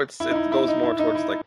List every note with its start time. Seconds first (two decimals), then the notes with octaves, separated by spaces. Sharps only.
0.20 E4
0.31 D#4
0.36 E4
0.52 E4
0.68 D#4
0.83 E4
0.99 D#4
1.15 E4